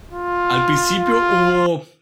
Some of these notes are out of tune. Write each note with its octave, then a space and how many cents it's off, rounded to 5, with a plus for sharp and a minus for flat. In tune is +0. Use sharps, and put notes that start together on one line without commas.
F4 +10
F4 +5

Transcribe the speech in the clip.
Al principio hubo,